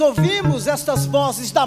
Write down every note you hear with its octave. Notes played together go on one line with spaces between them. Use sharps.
D#3
D3
C#3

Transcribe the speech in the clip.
ouvimos estas vozes da